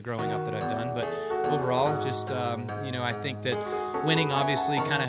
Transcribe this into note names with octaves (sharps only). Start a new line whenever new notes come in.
D#3 F#4
E2
A3 G#4
F#4 A4
E2
G#4
G#4
G#2 F#4
G#2
G#2
G#2
G#3 G#4
F#4
G#4
C#4 F#4 A4
G#4 B4
C#4 E5 G#5
F#5 A5
D#3 A5 C#6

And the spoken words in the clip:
growing up that I've done. But overall, just um, you know, I think that winning obviously kind of